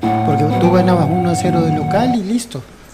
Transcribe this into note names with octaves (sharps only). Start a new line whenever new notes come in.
A2 F#5
F#3 B3 F#5
G5
F#5
F#2
D#3 F#3 A#3 D#4
F3